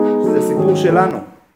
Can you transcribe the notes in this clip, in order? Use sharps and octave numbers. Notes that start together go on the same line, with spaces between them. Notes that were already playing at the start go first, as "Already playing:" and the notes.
Already playing: G#3 B3 D#4 G#4
F#3 A3 D#4
G#2 D#3 F#3 C#4 G#4
E3 A3 E4